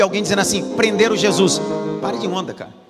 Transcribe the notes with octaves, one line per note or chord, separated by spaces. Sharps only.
C3 A#3
G#2
A#2
G2
F2 C4
G2
G#2
G2 A#3
G#2
G2
F2 C4
G2
G#2
A#2
C#3 G#3
D#3
D#3
D#3
C3 A#3
A#2
G2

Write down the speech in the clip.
alguém dizendo assim: prenderam Jesus. Pare de onda, cara.